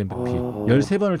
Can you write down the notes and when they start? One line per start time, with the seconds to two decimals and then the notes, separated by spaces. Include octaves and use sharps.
0.15 B2
0.53 G#2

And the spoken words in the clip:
MVP 아. 13번을